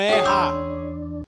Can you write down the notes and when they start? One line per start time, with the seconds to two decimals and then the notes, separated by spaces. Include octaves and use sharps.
0.09 G#3 C#4 F#4 G#4 F#5 G5 D#6
0.25 E2 D4 B5 C6 D6 E6 G6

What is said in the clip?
erra.